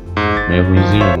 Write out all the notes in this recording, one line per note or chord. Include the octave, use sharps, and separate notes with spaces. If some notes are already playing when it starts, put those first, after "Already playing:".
G#2
A6
C#4
D#3 F3
F4 C5 C#5 E5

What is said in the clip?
Meio ruinzinho.